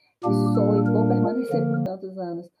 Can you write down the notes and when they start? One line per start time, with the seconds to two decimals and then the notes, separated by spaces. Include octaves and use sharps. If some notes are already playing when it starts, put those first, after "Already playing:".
0.24 A#2 G3 A#3 D4 G4
0.55 A4
0.86 A#4
1.49 D3 F3 A#3